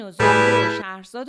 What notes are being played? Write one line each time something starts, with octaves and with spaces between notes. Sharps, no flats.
A2 G3 E4 G#4 B4 E5 A5